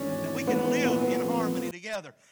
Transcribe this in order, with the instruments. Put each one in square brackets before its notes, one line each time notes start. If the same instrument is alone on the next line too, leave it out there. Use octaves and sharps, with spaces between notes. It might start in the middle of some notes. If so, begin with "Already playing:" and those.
Already playing: [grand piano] G#1 G#2 E3 A3 [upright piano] C#4 D4
[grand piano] G#1
[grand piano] G#2 E3 A3 [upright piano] B3
[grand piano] A#2 [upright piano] B3
[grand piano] F3 A3 C4